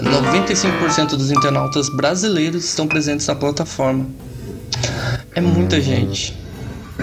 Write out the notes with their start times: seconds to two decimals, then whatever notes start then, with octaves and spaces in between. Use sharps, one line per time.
0.05 C3 B3
0.24 G2 A#4 F5 D6
0.65 G#1 E3
0.89 A5 E6
1.36 D6
2.91 D#7
5.40 F#2
5.86 G2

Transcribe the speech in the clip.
95% dos internautas brasileiros estão presentes na plataforma. É muita gente.